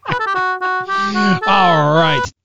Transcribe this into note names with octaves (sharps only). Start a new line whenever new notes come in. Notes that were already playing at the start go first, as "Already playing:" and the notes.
B4
A4
G4
F#4
F#4
G4
F#4
A4
B4